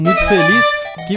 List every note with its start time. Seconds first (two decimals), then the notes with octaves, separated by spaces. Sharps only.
0.06 E5
0.16 D#5
0.27 G#5
0.37 D5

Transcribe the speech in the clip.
muito feliz que